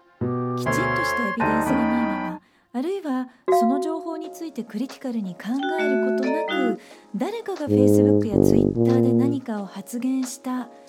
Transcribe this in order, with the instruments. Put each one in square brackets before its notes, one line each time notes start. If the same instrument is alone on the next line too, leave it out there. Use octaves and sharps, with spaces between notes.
[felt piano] B2 [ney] G4
[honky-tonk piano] D2 [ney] C5 [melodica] C#5 C6
[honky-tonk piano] D2 F#6 [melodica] G3 C5 A#5 [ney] D#4 [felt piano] A5 D#7
[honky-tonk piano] E2 C#4 [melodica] G5 B5
[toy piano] F#4 F5
[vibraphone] F#4 G5
A3 F#4 E5
A4 D5 D#5 A#5
G3 D#4 E4 F#4 F5
[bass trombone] G#2
G1
A#2